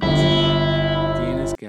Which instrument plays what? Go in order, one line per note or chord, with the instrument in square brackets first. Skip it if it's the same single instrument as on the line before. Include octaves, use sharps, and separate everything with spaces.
[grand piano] G1 [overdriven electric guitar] E4